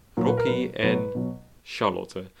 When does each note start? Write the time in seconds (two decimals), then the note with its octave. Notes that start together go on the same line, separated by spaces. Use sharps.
0.17 A#2 F#3
0.28 B4
0.37 A#4
0.47 B2 F#3 B4
0.83 B2 F#3 B4
1.15 B2 F#3